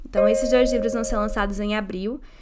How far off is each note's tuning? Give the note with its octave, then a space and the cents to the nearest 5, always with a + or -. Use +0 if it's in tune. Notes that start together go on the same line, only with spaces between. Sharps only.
C5 +35 D#5 +0